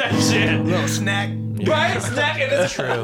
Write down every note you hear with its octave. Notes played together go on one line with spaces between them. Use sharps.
A2 D#3 B3 C4